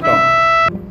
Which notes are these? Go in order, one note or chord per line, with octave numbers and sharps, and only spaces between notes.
E5